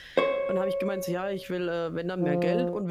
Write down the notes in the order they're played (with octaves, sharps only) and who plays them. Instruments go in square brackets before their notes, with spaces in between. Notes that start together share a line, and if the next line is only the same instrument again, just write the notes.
[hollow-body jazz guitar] C5 C#5
[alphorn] F3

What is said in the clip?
Und dann habe ich gemeint, so, ja, ich will, äh, wenn dann mehr Geld und